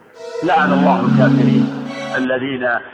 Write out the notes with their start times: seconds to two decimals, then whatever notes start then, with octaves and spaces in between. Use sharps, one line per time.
0.12 A#4 B4 E5
0.54 F#3 C4
0.97 C#3 A3 B3 C#4
1.82 C#5 E5 F#5 G5 C#6 B6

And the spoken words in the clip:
لعن الله الكافرين الذين